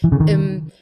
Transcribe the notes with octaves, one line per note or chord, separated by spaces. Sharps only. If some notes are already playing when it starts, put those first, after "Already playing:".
E3
C#3
D#3